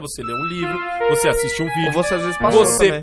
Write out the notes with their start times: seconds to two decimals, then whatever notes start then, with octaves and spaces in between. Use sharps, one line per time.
0.23 E6
0.62 F4
1.00 A#4
1.38 B6
1.66 G#5
2.02 D5
2.40 A#2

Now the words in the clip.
Você lê um livro, você assiste um vídeo, Ou você às vezes passou você também.